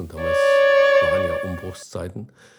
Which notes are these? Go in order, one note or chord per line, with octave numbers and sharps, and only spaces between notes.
C#5 D5